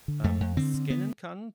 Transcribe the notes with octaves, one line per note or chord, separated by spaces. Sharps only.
D3
F2 A3
F2
D3 C4
D3
B3